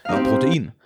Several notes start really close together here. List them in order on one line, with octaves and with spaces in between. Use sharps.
F5 D#4 G4 C4